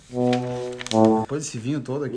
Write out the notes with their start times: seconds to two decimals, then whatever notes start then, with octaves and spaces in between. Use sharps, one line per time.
0.12 B2
0.93 A2